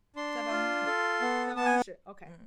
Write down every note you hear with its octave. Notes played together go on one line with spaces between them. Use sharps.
D4 C6
F4
A4
B3
B3 A5
G#5